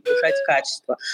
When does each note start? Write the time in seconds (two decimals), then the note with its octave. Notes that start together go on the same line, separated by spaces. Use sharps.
0.06 B4
0.27 C#5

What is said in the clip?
повышать качество.